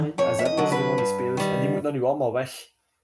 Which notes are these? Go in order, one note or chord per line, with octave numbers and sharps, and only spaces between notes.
F2 C#5
E5
D#5
D3 F#3
B4
G2
D#3 G3